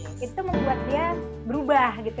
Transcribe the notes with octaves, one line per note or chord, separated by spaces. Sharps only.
A#2 D3 E3 G3 A3 A#3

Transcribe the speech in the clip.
itu membuat dia berubah gitu.